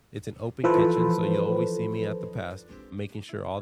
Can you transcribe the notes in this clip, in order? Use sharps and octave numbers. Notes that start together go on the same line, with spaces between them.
E3 F3 A4 B4 C5